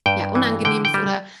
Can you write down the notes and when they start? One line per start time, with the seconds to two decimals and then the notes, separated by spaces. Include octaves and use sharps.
0.06 G2 G5
0.35 E3
0.65 D3 G5
0.85 G5
0.94 G3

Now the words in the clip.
ja, unangenehmes oder